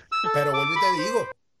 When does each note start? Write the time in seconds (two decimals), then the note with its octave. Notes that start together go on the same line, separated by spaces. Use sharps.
0.12 E6
0.25 A4
0.54 D6
0.76 B5
0.98 C5